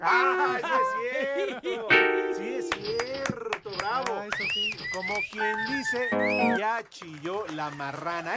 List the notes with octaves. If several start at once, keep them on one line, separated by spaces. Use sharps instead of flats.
F#4
C5
D#4 F#4 G4 A4 A#4
A5 F#6 G6
G#2 B3
A#3 A#4 F#5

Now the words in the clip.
¡Ah, sí es cierto! Sí es cierto, bravo. Ah, eso sí. Como quien dice, ya chilló la marrana.